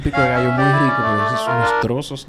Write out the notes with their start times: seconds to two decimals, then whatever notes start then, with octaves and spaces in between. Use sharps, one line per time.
0.13 C#4 F5
0.28 C#4
0.36 E5
0.43 C#4
0.57 G4 D5
0.73 E4
0.87 C#4
1.02 A3
1.17 A3
1.32 A3
1.46 F4 A#4
1.61 D4